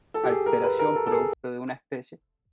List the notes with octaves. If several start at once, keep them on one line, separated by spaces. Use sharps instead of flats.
A4
G4
G#4
A#4
B4
A#4
A4
A4
G#4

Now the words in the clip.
alteración producto de una especie,